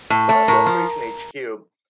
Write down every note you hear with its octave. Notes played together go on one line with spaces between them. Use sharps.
A2
A3
A2 A#4
F3